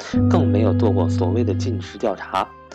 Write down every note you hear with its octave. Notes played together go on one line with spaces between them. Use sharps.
G2 B3